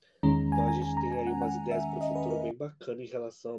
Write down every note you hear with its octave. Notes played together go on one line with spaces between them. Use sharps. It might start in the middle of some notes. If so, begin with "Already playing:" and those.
E2 D#3 G#3 C#4 A#5
G#5
A#5
G#5
G#5
A#5
G#5
F#5
F#5
E5
D#5
B4
A#4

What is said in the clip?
Então a gente tem aí umas ideias para o futuro bem bacana em relação ao